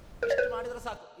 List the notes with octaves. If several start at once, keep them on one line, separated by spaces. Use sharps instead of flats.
A#4
C#5
B4